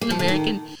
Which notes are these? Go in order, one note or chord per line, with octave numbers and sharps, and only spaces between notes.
A#3
F3
D3
D#3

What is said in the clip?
an American